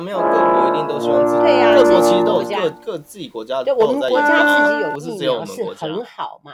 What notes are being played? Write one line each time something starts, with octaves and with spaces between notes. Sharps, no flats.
F3 G#3 A#3 C#4 D4 E4
A#2 D4
D4